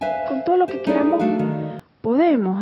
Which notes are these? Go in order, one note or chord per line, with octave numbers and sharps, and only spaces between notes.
B4 C5 E5 F5 G#5
G4 C5
D#4 E4 G#4 A4 B4 D5
A3 D4 F#4 F5
D#3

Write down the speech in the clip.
Con todo lo que queramos, podemos.